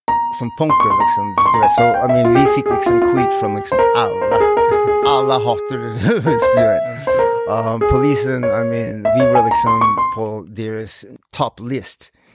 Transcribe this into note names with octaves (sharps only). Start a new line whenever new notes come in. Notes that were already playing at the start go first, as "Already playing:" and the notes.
A#5
C6
C#6
C6
A#5
C#6
C6
A#5
G#5
F5
G5
E5
F4
G4
G#4
G#4
G4
F4
F4
G4
C5
A#4
C5
A#4
G#4
A#4
G#4
G#4
G#4
A#4
C5
E5
C5
A#4
G#4
C#5
E5
C#5
G#5
A#5
C6
C#6
C6